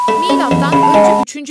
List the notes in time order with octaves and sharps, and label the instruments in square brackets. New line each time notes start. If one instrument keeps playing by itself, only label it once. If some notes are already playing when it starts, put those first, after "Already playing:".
Already playing: [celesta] B5
[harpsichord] A3
C#4
E2
[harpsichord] C#3 [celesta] B5
[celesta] A5
[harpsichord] G#3 [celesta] G#5
[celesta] F#5